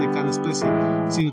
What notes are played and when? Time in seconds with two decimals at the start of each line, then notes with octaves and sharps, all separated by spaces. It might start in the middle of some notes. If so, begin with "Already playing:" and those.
Already playing: D3 G3 B3
0.61 A2 E3 G#3